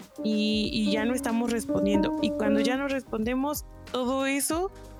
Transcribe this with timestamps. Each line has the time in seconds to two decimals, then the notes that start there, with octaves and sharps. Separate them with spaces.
0.18 D4
0.86 D4
0.93 C#4
1.69 D4
1.94 D#4
2.19 D4
2.44 C#4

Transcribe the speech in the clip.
y, y ya no estamos respondiendo. Y cuando ya no respondemos, todo eso,